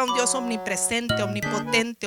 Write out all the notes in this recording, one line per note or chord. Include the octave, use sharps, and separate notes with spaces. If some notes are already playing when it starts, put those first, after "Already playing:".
F#3 B5 D6
A2 F#4 D#5 F6 F#7
D3 A#3 D4 G#4 G6 B6
B4 G#5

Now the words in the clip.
a un Dios omnipresente, omnipotente,